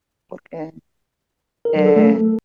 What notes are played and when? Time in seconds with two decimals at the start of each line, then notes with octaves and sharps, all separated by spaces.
1.65 A#4
1.76 F#3
1.86 A4
1.96 A3